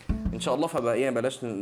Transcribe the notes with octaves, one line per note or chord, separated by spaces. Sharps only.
A3
F3